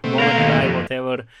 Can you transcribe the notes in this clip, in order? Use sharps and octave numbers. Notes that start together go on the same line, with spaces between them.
B2 A3 C4
A#4 F5
D#2
F2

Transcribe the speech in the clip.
ona kraj, whatever,